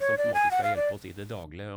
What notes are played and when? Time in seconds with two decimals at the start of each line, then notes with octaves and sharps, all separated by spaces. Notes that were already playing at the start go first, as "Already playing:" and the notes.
0.01 C#5
0.18 D5
0.34 G#5
0.51 F#5
0.63 F5
0.76 D5